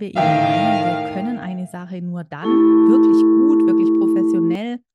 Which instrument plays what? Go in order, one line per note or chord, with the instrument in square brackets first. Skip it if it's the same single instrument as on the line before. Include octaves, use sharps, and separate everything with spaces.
[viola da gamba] A2 D#3 [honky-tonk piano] E5 G5 [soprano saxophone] F5
[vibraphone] A3 E4 G4 A4 C#6